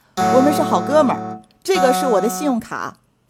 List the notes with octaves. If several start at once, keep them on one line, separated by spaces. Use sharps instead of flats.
A2 F#3
F#3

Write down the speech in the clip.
：“我们是好哥们儿，这个是我的信用卡，